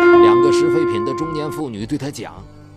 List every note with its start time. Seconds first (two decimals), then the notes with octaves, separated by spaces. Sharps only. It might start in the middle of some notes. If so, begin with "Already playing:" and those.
Already playing: F4
0.13 F4